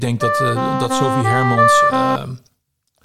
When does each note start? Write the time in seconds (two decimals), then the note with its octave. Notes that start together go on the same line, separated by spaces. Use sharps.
0.21 D5
0.55 C4
0.89 C4
1.24 G4
1.57 D5
1.91 C4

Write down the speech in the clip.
denk dat, eh, dat Sophie Hermans... eh,